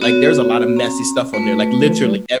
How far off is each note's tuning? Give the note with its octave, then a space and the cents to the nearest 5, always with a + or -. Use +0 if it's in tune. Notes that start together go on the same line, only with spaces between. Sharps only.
B3 +30 F#4 -5 C#5 +25
C#4 -45 A#5 +0
A3 +0 F4 +40 B4 +0